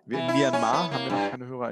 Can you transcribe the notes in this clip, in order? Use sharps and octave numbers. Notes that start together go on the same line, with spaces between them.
E3
E4
C#4
B3
A#3
G2